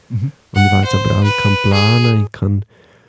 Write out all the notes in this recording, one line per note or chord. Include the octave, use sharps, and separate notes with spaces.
F#5
C5
B4
G#4